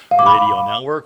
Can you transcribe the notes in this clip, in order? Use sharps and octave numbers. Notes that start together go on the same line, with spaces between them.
F5
D6
B5